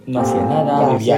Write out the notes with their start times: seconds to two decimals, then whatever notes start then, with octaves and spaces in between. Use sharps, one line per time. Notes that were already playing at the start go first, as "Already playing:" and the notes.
0.17 A#2 A3 C4 G4
0.77 A3 C4 G4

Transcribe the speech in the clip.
no hacía nada, Ya, si vivía